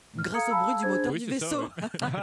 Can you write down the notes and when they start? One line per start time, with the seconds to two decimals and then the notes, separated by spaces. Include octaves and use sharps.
0.19 F6
0.34 A4 F5 A#5 D#6 G#6 C#7
0.50 F5 A5 B5 E6
0.83 D4 G#4 C5 G#6